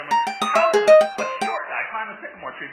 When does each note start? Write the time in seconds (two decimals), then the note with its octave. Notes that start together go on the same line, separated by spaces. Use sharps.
0.11 A#5
0.27 G5
0.42 D#6
0.55 E5
0.73 G#4
0.88 D#5
1.01 G5
1.18 C5
1.41 G5